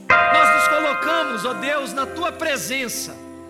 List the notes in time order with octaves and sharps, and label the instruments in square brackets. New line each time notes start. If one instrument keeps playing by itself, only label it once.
[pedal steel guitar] C5 D#5 F5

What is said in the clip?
Nós nos colocamos, ó Deus, na tua presença